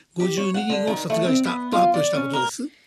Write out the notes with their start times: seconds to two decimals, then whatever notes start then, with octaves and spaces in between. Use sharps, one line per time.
0.20 G4
0.37 C#5
0.54 F#5
0.70 D3
0.87 D#3
1.10 A3
1.25 C4
1.45 B3
1.72 F4
1.94 D5
2.15 C#4
2.33 A#4